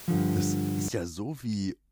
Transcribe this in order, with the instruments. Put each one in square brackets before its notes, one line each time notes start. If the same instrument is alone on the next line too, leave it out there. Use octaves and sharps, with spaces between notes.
[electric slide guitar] G2 D3 F3